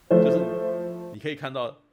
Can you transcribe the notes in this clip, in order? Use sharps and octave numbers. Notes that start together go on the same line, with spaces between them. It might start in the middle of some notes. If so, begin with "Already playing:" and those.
F3 A3 E4 C5